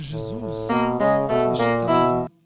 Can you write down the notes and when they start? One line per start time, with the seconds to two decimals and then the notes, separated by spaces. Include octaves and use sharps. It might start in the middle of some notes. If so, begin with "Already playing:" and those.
0.11 A2
0.40 A2
0.69 B2 A#3
0.99 C#3 G#3
1.29 B2 A3
1.58 A#2 A#3
1.88 B2 E4